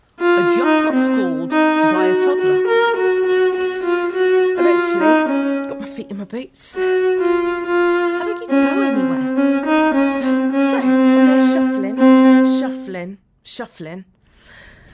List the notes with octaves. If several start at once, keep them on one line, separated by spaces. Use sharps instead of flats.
F4
D#4
C4
D#4
F#4
F#4
A#4
F#4
F#4
F#4
F4
F#4
F4
D#4
C#4
F#4
F4
F4
C#4
C4
C#4
D#4
C#4
C4
C#4
C4
C4